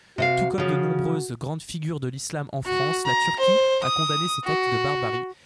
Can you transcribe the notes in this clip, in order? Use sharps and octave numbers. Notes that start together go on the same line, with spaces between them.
C3 F#4 D#5 F5
C#3 F3
F#4
A#5
C5
D#6
F#4